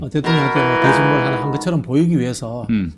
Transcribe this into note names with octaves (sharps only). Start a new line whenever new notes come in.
B2 A#4
E3
G#3 D#4 F4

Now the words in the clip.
어, 대통령한테 뭐 대신 뭘 하나 한 것처럼 보이기 위해서 음.